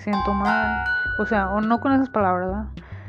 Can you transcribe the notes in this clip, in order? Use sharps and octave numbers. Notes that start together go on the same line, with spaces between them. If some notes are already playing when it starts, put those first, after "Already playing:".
G5 G#5 C6
F#5 G#5 A#5 F6 F#6
F#6